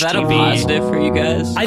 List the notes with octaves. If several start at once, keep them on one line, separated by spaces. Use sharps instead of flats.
A#2 D#3 F#3 B3 D4 F4
F2 B2 F3 G#3
F#2 F3 A#3 F4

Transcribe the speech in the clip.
that TV. a positive for you guys? I